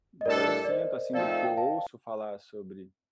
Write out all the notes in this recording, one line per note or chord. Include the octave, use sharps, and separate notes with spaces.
D#5
A2 G3 D4 A4 A#4 D5
D5
C5 D#5
F3 A3 C4 D#4 A4 D5 F5
F5
G5
F5 A5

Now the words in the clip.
Então, eu sinto, assim, do que eu ouço falar sobre